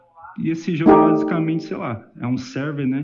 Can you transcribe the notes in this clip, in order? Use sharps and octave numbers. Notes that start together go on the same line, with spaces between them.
A3 D#4 G4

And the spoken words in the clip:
E esse jogo é basicamente, sei lá, é um server, né?